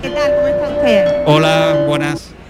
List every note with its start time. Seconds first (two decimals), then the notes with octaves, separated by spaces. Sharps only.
0.03 F3 B4 D5 C6
0.68 D4 E5 G5
1.06 C4 E5 C#6
1.31 E3 G3 E4 F4
1.73 C#4 B5 C6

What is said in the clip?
¿Qué tal? ¿Cómo está usted? Hola, buenas.